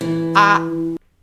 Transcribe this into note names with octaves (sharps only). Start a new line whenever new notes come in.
E3